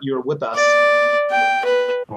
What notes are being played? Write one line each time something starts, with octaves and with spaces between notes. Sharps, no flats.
D5
G5
B4